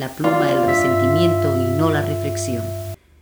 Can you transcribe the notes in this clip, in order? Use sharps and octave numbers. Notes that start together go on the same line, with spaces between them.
F4 D5
G2 E5 B6